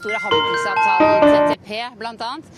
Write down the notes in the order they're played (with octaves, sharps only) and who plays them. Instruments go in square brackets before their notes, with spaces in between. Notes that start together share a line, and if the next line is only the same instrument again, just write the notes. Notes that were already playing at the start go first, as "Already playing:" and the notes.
Already playing: [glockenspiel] F6
C7
[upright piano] A#4 [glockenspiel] C6
[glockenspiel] G6
A5
[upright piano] D#4 [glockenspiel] D7
[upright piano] D4 [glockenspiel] C6